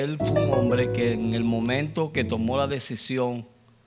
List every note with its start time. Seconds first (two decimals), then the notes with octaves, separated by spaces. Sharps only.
0.20 A1 G#2 F#3 E5
0.36 D5
0.53 C#5
0.69 B4
2.15 F#2 E3 A3